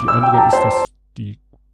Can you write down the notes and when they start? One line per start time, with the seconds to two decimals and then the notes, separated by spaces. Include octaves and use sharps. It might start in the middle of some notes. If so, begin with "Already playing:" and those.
Already playing: D6
0.08 E6
0.23 G5
0.34 A#5
0.38 A5
0.53 C5